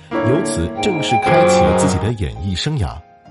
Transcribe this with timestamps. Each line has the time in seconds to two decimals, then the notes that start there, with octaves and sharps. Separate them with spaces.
0.11 A2 D3 A#3 E4 C#5
0.76 G#2 G5
1.26 F#2 A#2 G#4 C5 G#6
1.66 A#4 D#5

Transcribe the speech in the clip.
由此正式开启自己的演艺生涯。